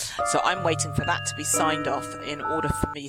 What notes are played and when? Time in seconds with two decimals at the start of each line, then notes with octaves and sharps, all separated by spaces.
0.19 D5 F5 D#6
0.57 G#2 D3
1.00 G#6 F7
1.54 D4 D#4 B4 D#5 E6 D7
2.42 F#2 A5 E6 F#6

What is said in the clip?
So I'm waiting for that to be signed off in order for me